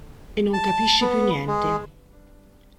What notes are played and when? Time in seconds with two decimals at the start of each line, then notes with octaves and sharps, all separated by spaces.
0.53 A5
1.01 B3
1.47 G#3